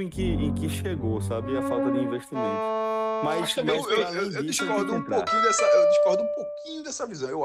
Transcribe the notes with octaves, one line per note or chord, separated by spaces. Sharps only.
F#1
G2
C#4
A3
C#4
E5
D5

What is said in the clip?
em que, em que chegou, sabe, a falta de investimentos. Mas, mas também eu, eu, eu discordo um pouquinho dessa, eu discordo um pouquinho dessa visão. Eu